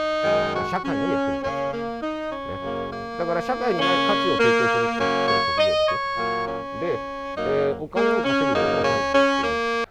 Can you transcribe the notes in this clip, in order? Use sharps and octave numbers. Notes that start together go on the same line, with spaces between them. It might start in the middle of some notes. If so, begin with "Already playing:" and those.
Already playing: D#4
F#2 D#3 G#3
F#4
C#4
C#3 A#3 C#4
A#3
D#4
C#4
F#2 C#3 A#3
A#3
C#3 A#3 C#4
A#3
C#3 F#3 A#3 C#4
C#5
D#5
C#5
A#2 F#3 A#3
C#4
F#2 F#3 A#3 D#4
A#3
C#4
F#2 C#3 A#3 D#4
C#4
C#4
A#3